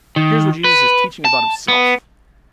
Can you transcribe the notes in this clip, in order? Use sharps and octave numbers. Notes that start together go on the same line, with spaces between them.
D#3
B4
A5
B3